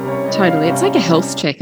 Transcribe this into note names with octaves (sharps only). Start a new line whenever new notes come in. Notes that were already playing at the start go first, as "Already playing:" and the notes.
Already playing: C3 G3 C#4 A#4
C#5
C3 G3 C#4 D#5
F5
C3 G3 C#4
C3 G3 C#4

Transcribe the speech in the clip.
Totally. It's like a health check.